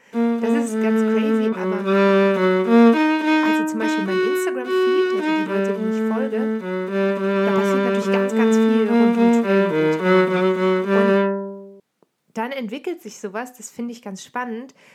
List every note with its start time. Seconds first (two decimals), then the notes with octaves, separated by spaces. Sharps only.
0.14 A#3
0.43 A#3
0.71 A3
1.56 F#3
1.84 G3
2.40 F#3
2.69 A#3
2.97 D#4
3.24 D#4
3.81 D#4
4.09 F#4
4.66 F#4
5.23 D#4
5.50 G3
5.79 A3
6.35 A3
6.64 F#3
6.92 G3
7.21 G3
8.05 G3
8.33 A3
8.90 A#3
9.18 A#3
9.46 G3
9.74 D#3
10.03 F#3
10.31 F#3
10.59 F#3
10.88 G3